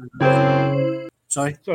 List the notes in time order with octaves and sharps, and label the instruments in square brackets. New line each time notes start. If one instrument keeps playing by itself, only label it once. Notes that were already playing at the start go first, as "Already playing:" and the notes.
[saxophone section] F#2 C4 [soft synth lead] C#3 [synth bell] E4 C5 [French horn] C#5